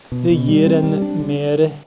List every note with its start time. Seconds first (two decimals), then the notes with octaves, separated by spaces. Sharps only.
0.12 B2
0.30 B2
0.48 G3
0.66 C4
0.84 G3
1.02 D4
1.20 D3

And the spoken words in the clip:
Det gir en mer